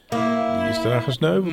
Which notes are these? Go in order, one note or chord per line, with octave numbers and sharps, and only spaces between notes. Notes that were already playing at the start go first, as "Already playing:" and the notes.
A#3 E4